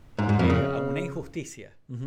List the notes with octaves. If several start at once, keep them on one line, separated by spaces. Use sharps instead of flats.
G#2
G#2
F2
C#3